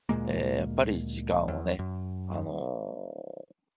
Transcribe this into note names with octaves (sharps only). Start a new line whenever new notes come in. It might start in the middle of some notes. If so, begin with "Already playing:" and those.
D2 A#2 G#3 A#3
E2
F#2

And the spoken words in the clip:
えー、やっぱり時間をね、あの